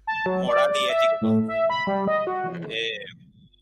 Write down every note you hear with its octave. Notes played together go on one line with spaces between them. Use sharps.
A5
F#3
D5
D5
E5
A2
E5
B5
G3
D#5
F#4